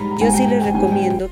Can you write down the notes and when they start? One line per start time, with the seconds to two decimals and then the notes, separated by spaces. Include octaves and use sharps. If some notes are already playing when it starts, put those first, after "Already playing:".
Already playing: G#2 G3 A#5 B5
0.11 A#5
0.20 G#2 G3 G#5
0.34 G5
0.47 G5
0.61 G#5
0.74 G#2 G3 G#5
0.92 G5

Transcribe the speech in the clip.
yo sí les recomiendo